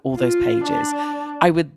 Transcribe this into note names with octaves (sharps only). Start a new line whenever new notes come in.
F4
D4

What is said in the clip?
all those pages. I would